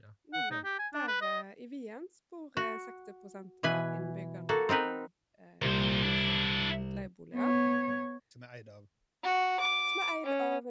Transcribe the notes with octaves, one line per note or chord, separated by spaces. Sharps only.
F#5
D#4
G4
G#5
D4
B4
D#5
F#4
B2 E3 B4 G#5
A#3 F#4 A4
C4 D#4 A#4 B4
C2 A#2 C5
D4 E4
B3 C#5
F#4
D6
C#4